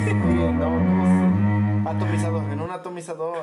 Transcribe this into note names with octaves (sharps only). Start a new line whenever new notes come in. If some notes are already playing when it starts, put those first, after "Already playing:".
Already playing: G#2
E2
F#2
G#2
G#2